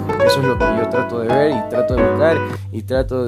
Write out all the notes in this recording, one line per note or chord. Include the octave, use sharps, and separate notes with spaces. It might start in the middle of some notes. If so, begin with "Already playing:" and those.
Already playing: G#2 D#3 F#3
A4
C#5
B4
B4
F#3 A3 C#4 E4 B4
A4
B4
A3 D#4 A4 E5 G#5
A5
D#5
G#2 F#3 B3 F#4 C#5
B4